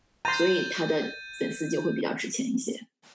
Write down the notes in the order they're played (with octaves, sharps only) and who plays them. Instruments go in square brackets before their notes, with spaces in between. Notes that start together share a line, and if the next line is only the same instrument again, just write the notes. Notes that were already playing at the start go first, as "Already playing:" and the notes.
[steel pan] A#5 C6 [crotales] G6 A6 D#7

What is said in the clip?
所以他的粉丝就会比较值钱一些。